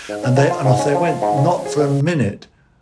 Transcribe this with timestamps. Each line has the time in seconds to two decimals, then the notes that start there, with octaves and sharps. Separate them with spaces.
0.09 G#2
0.23 C#4
0.37 F3
0.51 F4
0.65 G#2
0.79 C#4
0.95 F3
1.08 F4
1.22 G#2
1.37 C#4
1.51 F3
1.66 G#4
1.79 C#3